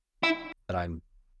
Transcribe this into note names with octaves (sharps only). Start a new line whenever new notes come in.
E4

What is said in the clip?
that I'm